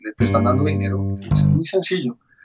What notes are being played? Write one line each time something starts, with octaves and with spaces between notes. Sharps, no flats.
G2
G1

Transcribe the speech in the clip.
te están dando dinero, pues es muy sencillo